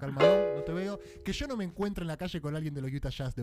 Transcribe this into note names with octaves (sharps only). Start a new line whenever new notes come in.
F4 G#4 B4 C5 D5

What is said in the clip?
Karl Malone, no te veo. Que yo no me encuentre en la calle con alguien de los Utah Jazz, de